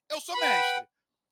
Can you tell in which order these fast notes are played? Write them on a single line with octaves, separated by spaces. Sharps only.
B5 B4 G5 F#5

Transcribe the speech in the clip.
Eu sou mestre.